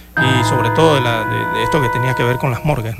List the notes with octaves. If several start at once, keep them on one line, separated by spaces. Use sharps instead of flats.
A2 E3 D#4 F4 G#4 B4 G6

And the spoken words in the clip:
y sobre todo de, la- de- de esto que tenía que ver con las morgues,